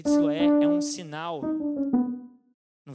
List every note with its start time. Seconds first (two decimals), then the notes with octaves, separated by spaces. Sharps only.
0.05 D4
0.39 D4
1.42 D#4
1.60 D4
1.76 C#4
1.93 B3